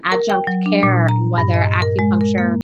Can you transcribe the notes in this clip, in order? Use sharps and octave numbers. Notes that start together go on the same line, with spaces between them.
A#4
G5
F#3
D4
A#2
A#5
G2
D#5
A#4
G#3
A#4
A#3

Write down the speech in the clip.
adjunct care and whether acupuncture